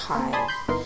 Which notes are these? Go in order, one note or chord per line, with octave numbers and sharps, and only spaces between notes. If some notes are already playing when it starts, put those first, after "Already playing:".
A#3 C4
D5 G#5 A5 B5 C6 D#6
B5 C6 G6
G1 B3 D#4 E4 A#4 C6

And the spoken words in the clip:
hive